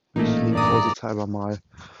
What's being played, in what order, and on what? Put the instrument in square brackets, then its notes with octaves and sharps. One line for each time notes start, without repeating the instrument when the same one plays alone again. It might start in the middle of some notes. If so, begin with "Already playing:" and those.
[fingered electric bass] A1 A#2 [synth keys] A3 A#3 D#4
[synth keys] E2 G2 D#6 [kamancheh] D5 A#5